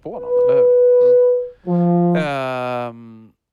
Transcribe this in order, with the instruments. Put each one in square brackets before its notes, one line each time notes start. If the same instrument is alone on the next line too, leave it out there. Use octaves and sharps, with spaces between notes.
[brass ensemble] B4
F3